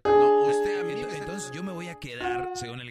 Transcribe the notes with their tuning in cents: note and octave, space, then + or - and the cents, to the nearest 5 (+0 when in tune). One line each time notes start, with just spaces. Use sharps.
D4 +0 G#4 +0
F#4 -45 F#5 +0